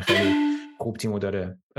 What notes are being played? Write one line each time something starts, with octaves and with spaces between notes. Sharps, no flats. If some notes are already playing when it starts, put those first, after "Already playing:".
F4
E5
D4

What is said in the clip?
خیلی خوب تیمو داره